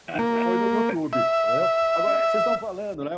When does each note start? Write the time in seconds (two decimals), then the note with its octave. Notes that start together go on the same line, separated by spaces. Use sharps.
0.19 A#3
1.13 E5